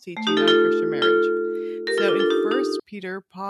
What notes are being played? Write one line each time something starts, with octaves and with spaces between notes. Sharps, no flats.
A3
D#4 G4
F4 A4
F4 A4
F4 A4
G4 A#4
F4 A4
D4 F4
F4 A4
D#4 G4
D#4 G4